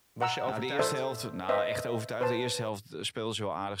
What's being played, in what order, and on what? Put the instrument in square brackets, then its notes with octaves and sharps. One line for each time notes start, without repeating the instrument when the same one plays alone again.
[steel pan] F#5 A#5 E6
A4 C5 D5 E5
B4 C5 D#5 E5
B4 C5 A5